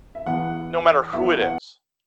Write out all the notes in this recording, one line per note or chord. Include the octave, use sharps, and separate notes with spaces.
E5
E2 E3 B3 F#5
E2 E3 B3 E5
F#5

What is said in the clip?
no matter who it is.